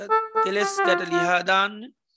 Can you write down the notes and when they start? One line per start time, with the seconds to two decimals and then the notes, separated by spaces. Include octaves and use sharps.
0.11 A4
0.36 A4
0.60 G4
0.78 G4
0.85 F4
1.12 F4